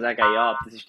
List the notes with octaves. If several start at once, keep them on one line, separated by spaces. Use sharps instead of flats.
A#5 C6 D6 E6 F#6